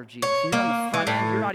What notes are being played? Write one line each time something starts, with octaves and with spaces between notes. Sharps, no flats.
C#5
A#3
E3
A2